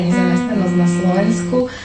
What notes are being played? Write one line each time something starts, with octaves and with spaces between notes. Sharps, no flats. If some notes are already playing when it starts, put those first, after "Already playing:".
B3
F3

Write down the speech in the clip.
nezamestnanosť na Slovensku